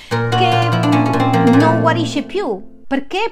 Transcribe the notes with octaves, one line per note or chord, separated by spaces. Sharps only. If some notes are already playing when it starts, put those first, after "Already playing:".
A#2 A#4
A#2 F#4
A#2 F4
F4
F3 E4
D4
A#2 C#4
C#4
A#2
C4
F3 A#3
A#3
A#2
A3